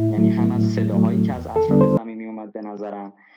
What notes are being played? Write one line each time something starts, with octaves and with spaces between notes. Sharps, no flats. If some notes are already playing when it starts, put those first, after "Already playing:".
Already playing: A2 E4
F#3 A3
A2
F#3 A3
E2
A4
D3 G3 B3 D4
C5